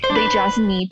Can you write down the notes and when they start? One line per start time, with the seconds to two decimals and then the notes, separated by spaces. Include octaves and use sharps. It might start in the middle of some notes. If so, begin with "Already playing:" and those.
0.04 C5
0.10 D4
0.16 B4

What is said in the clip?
They just need